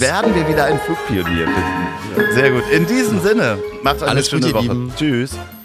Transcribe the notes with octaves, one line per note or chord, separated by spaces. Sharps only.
E3 G3 A4 A#4 D#5
G#4 G#5
E6 G#6 A#6 D#7 F7
F#2 G#3
G#3 G#6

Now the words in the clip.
Werden wir wieder einen Flugpionier finden. Sehr gut. In diesem Sinne, macht euch Alles eine schöne Gute, ihr Woche. Lieben. Tschüss.